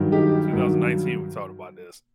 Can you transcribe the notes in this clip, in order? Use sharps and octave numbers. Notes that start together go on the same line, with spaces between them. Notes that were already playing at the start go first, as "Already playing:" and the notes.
Already playing: G2 D#3 F#3
D#4 G4
G2 D#3 F#3